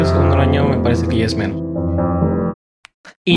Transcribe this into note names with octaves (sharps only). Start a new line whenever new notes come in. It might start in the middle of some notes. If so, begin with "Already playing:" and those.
Already playing: F2 C3
F3
B3
F1
E3
C4
E3
E3
F2
F2
F1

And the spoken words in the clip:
del segundo año me parece que ya es menos. Y